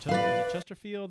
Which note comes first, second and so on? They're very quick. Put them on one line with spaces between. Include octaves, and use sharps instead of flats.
F5 B4 D5